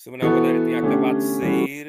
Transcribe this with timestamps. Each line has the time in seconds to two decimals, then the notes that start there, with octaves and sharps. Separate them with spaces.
0.22 E3 B3 F#4 A4
0.82 D3 A3 C#4 G4
1.42 E3 G3 C#4 F#4 A4